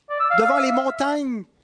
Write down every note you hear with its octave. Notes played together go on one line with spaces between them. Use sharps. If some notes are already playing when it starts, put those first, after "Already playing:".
D5
E6
F5
F5
E5